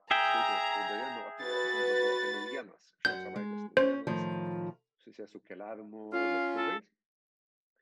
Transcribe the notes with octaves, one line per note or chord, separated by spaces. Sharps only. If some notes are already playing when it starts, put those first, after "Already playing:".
G#4 E5 G5 A#5
F#4 B4 A6
F#2 F#5 G6
G#3
C#4 C5
A2 D#3 F3
C#4 F4 F5
A4